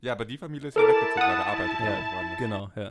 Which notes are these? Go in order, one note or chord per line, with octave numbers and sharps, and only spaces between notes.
E4 A4 A#4 A5 D6
F#5 D#6